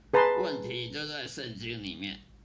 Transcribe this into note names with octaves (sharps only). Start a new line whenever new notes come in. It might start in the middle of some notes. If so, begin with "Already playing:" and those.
G#4 B4 A5 A#5 C6